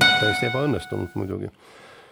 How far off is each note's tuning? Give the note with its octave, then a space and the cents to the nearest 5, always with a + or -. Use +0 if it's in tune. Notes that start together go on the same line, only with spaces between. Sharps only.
F#5 -5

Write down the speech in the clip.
täiesti ebaõnnestunult muidugi,